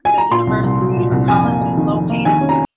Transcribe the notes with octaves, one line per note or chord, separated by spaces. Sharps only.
G#5
A#5
A#2 C6
C2
C2
F#3
A#2
C2
F2 G#5
A#3
F1
D#3
F2
A#3
D#3 G#5
C#4
A#5